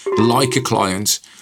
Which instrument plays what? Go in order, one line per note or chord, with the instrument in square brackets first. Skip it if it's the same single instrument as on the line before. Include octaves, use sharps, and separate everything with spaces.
[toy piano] G4
F#4
E4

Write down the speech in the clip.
like a client